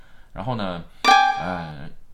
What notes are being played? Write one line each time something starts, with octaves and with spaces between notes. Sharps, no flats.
G5 G#5 D6